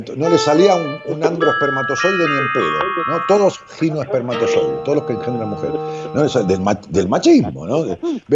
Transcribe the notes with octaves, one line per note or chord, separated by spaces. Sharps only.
A4
D5
D6 E6 G#6 F#7
D6 F6 A#6 D#7 F#7 G7
D#6 G6 C7 F7
C#6 D6
E6
D#3 A#3 D#5 E5 E6